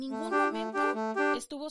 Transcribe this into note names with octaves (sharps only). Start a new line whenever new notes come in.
A3
D4 G4
A3
D4 G4
A3
D4 G4